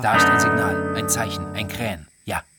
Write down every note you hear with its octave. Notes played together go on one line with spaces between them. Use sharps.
F#2 D3 A3 B3 D#4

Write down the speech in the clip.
Da ist ein Signal, ein Zeichen, ein Krähen. Ja,